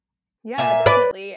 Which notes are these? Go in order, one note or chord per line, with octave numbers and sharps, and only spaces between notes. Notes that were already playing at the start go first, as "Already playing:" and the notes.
A#2 E5 G#5
B4 D5